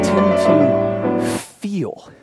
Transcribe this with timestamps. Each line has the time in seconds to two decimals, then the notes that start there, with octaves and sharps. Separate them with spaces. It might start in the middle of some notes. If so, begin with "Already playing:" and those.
Already playing: F#2 F#3 A3 D4 G5
0.17 D5
0.31 E5
0.45 A2 G3 D4 E5
0.61 E5
1.02 A2 F#3 B3 D4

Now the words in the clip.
tend to feel